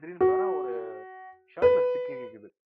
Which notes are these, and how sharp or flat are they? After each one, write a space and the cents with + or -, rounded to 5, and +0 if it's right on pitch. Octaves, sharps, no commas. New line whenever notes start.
F#4 +20
B4 +10